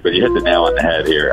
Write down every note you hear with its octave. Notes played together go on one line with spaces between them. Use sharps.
F4
D#5
B4